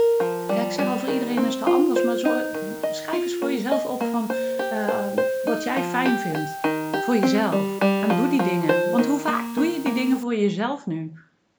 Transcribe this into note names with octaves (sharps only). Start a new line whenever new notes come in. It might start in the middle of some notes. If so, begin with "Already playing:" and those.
Already playing: A#4
F3
G3
G3
D#3
C4
F4
C5
D#4
D#3
D#5
F4
A#3
D#5
A#3
C5
G4
C5
C5
D#4
F3
G4
G4
D#3
G4
C4
G3
G3
F3
F3
C5
D#3
A#3
D#3
A#3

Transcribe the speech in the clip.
Ik zeg al, voor iedereen is dat anders. Maar schrijf eens voor jezelf op van wat jij fijn vindt. Voor jezelf. En doe die dingen. Want hoe vaak doe je die dingen voor jezelf nu?